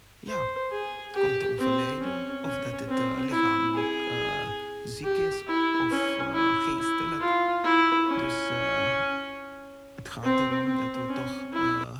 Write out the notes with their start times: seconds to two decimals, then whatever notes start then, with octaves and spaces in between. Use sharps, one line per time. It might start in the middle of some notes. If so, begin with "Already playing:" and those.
0.28 C5
0.72 G#4
1.15 G4
1.59 C4
2.01 C#4
2.45 C#4
2.88 C4
3.32 E4
3.75 G#4
5.04 G4
5.47 E4
5.91 C#4
6.34 E4
6.78 E4
7.21 F4
7.64 E4
8.07 C#4
10.23 C4
10.67 C4
11.09 C#4
11.53 E4